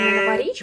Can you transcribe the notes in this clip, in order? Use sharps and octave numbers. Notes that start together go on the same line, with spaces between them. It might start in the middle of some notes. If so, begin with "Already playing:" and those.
Already playing: G3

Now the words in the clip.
не нова річ,